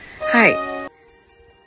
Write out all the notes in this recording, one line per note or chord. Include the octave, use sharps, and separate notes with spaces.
C#4 F#4 D#5